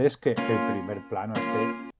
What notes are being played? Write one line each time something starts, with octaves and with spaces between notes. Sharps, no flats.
A#3 C#4 F4
A#3 C#4 F4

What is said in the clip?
es que el primer plano esté